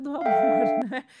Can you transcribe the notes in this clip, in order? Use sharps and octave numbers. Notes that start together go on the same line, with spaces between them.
F5
A4 E5 G5
D4